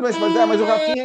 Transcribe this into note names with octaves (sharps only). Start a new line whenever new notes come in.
E4
D#4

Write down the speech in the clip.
bem, você pode dizer, ah, mas o Rafinha